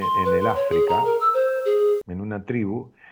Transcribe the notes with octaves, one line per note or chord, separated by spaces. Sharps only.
C6
B4
C6
C#5
G#4
A#5
A#4
E6
C5
G#4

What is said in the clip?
el África, en una tribu,